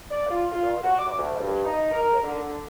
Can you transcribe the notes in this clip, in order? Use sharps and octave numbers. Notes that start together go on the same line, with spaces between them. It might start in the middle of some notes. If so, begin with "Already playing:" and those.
D5
F4
F4
F#4
D6
D2
G2
D#4
A#4
D3